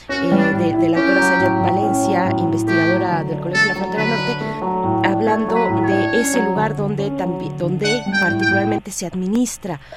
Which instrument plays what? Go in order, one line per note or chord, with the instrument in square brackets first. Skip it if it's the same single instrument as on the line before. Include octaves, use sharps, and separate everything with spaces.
[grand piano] C#4 [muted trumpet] F#4
[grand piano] G3
[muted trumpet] D4
[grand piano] A2
E4
[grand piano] C#4 [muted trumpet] G4
[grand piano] F#3
A2
A2
C#4
F#3
A2
A2
[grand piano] A3 [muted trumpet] G4
[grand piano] F#3
D3
D4
[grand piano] A3 [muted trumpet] A4
[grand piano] F#3
[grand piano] D3 [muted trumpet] B4
[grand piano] D4
A3
F#3
A2
D4
[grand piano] A3 [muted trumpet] C#5
[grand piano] F#3
[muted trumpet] B4
[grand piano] A2
[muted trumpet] C#5
[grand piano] D4
C#4
F#3
D3
D3
C#4
F#3
D3
D3
[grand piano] D4 [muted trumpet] F#5
[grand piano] G3
[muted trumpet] G5
[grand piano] A2
[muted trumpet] G5
[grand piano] A2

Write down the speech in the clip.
eh, de, de, la autora Sayat Valencia, investigadora del Colegio de la Frontera Norte, hablando de ese lugar donde también donde particularmente se administra